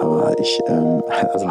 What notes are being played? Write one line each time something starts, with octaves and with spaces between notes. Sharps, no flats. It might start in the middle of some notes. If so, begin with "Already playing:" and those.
Already playing: F4 A#4 C#5 F#5 A#5
D#5 F#5
F5
D#5 F#5
F5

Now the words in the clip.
aber ich, ähm, also